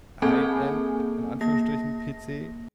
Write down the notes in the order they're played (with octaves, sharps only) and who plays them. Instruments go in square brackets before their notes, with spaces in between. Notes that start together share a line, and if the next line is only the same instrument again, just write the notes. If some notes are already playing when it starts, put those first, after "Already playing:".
[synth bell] A#3 C4 G#4 A4 G#5
A#3 A#6